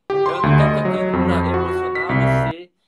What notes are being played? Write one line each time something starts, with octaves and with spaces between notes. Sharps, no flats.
G4
C6
D2
D#5
F#3
F2
F#4
B6
C2